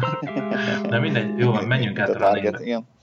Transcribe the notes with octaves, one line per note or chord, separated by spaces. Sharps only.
C5 A#5 E6
G#3 G4 E5 F5